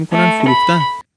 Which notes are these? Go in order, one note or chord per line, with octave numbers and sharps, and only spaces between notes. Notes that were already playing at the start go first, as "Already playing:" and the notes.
A3
B5